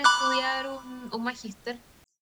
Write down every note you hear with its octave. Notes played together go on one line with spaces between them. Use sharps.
B5 D6 F#6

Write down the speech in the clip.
estudiar un, un magíster